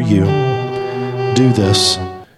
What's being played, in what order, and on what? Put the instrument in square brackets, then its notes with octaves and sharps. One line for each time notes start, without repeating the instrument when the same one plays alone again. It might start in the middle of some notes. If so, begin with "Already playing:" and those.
Already playing: [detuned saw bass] E3
[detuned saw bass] D3 [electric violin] G4
[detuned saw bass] C3
A2
B2
[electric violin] G4
G4
[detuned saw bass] A2 [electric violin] F#4
[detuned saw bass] G2
F#2
F#2